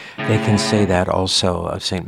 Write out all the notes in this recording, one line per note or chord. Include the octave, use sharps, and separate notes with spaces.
A2 C#3